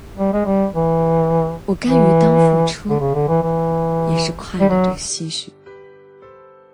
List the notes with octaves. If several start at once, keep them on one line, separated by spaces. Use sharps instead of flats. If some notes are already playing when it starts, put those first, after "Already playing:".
G3
G#3
G3
E3
E3
D3
C#3
D3
E3
E3
G3
F#3